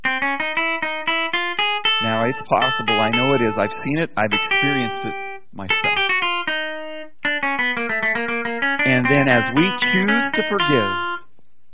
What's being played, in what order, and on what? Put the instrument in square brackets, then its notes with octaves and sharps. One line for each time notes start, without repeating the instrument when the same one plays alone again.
[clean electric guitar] C4
C#4
D#4
E4
D#4
E4
F4
G#4
A4
A4
G#4
A4
A4
G4
A4
G#4
G4
F#4
F4
D#4
D4
C#4
B3
A#3
A3
A3
A#3
A#3
A#3
C#4
D4
C4
C4
B3
B3
C#4
D#4
F4